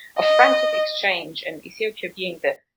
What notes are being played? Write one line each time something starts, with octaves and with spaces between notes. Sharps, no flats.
D#5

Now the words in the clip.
of frantic exchange and Ethiopia being the